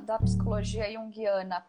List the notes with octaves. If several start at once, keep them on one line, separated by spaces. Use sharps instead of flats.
D1 A2 F#3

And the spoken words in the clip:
da psicologia junguiana